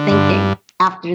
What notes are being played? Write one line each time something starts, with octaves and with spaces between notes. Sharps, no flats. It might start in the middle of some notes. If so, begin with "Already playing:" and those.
Already playing: D3
G2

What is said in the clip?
thinking after